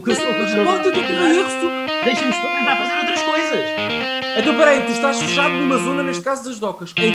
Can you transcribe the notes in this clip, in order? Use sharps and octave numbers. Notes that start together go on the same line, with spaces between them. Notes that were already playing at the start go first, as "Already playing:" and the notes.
C4
D#4
A#3
C4
D#4
F4
D#4
F4
D#4
G#3
A#3
C4
C4
A#3
D#3
F3
F3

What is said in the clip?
que mas, eu a fazer tentativa e erro? Deixa-me experimentar fazer outras coisas. Então, peraí, tu estás fechado numa zona, neste caso das docas, em